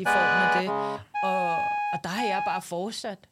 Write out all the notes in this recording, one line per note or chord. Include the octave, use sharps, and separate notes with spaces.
G#3 B3 B4 D5 G#5 F#6
C#3 G#3
G#5
G#5